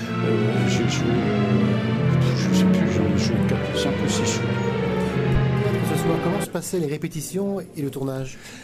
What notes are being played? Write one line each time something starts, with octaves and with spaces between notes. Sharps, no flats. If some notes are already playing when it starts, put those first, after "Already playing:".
Already playing: A#2 F3 A3 E5
B2 G3 F#5
E2 C3 D#3 F5
B2 G#3 E5
A#2 F3 A3 D5
F2 C3 E3
F#2 D#3 F#3 A3
F#2 C#3 F3 A3
E2 B2 G3
D#2 D3 G3 B4
G#2 F3 A3 A#4
E2 B2 G3
D#2 C#3 F#3 A4
E2 C3 F3 G#3 G#4
A#2 F3 G#3 G4
E2 C#3 E3 G4